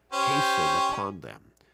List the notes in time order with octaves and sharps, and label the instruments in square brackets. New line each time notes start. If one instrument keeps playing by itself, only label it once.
[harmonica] C#4 G4 C5